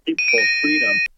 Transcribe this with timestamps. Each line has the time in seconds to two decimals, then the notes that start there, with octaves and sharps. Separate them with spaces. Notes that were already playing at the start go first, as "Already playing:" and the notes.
0.19 D#7
0.28 D7
0.38 A#6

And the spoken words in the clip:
capable of freedom.